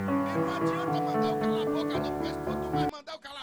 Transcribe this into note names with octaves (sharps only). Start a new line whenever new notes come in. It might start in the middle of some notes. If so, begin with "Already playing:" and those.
Already playing: G2
C#4
E3
E3
D3
A3
A3
D4
D2
E4
D2
D3